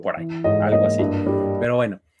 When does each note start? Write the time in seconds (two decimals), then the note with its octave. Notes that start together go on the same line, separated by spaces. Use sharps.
0.17 E3
0.44 G#2 D#5
0.72 A#3 D#5
0.99 G2
1.26 G3